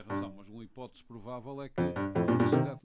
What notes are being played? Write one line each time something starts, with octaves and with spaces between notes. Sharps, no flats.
G2
F2
G2
F2 A2
G2 A#2
G2 A#2
C3 D#3